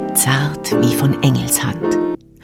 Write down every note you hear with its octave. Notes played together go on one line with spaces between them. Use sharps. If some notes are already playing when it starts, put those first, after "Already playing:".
Already playing: G3 C4 D#4 G4
A#2 A3 D4
F3 A3 D#4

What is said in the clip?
zart wie von Engelshand.